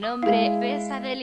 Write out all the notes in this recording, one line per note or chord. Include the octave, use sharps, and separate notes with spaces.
D#6
G#3 E4 G#4 F5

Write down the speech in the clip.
nombre Fesa del